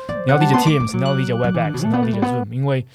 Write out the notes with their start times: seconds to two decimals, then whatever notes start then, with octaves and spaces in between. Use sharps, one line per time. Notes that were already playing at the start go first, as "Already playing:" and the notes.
Already playing: C5
0.09 B3 D5
0.21 D3
0.28 C3 F#5
0.41 G3 A5
0.54 B3 C6
0.66 A3 D6
0.80 A3
0.93 F#3
1.06 F#6
1.44 F#3
1.54 E3
1.65 D3
1.74 B2
1.84 A3
1.93 B3
2.03 A3
2.13 G3
2.22 B3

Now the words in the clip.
你要理解 Teams，你要理解 Webex，你要理解 Zoom，因为